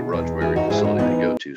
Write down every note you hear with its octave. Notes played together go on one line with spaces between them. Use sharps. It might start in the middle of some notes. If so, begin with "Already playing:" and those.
Already playing: B2 E4 G#4
E2
E3 E4 G#4
D#4 F#4
G#2 E4 G#4
D#4 F#4
E3 B3 D#4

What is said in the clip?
run from every facility they go to.